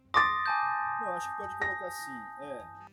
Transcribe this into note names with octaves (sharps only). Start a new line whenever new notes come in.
C6 D6 D#6 A6 A#6
G#5 A5 G6
A#6